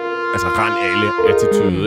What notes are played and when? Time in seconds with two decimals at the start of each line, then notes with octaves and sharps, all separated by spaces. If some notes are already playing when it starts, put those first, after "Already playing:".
Already playing: F4 A#4 B4
1.18 A#4
1.25 D#4 G#4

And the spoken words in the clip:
altså rand alle attitude, Mm.